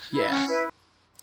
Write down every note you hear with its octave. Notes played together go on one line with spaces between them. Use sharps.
E4 B4
C#4 F#5
E4 B4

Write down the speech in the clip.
Yeah.